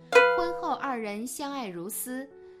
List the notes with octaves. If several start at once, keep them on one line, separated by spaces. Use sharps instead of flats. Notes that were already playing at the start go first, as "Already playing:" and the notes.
B4 F5